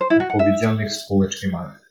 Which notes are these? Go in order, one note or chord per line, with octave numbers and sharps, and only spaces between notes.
C5
E4
F#4
F#5
E5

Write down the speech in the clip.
odpowiedzialnych społecznie marek.